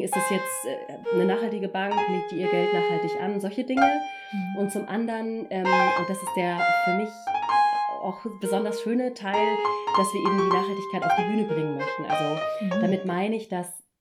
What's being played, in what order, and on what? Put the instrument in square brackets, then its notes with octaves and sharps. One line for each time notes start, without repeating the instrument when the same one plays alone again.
[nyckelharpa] C5 [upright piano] G#5
[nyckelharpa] A#4
[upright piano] A#5
[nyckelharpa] G#4 [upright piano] G#5
[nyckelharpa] G#4
[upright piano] F5
G5
[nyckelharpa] C5 [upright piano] A#5
[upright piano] G#5
G5
G#5
C6
A#5
[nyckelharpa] F5
[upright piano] G5
G#5
A#5
[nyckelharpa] G#5 [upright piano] C6
[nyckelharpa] A#4
[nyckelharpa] G#4 [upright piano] A#5
[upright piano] C6
A#5
C6
[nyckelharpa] G4 [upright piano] C6
[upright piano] C#6
C6
F5
G5
[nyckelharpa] G#4 [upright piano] G#5
[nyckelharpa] A#4
C5
[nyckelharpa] D#5 [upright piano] G5
[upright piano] D#5
C#5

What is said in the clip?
Ist das jetzt äh, eine nachhaltige Bank? Legt die ihr Geld nachhaltig an? Solche Dinge. Mhm. Und zum anderen, ähm, und das ist der für mich auch besonders schöne Teil, dass wir eben die Nachhaltigkeit auf die Bühne bringen möchten. Also mhm. damit meine ich, dass